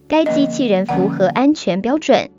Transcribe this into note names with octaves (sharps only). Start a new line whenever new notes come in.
D3 F3 A#3 C#4 D#5
D3 F3 A#3 C#4 F#5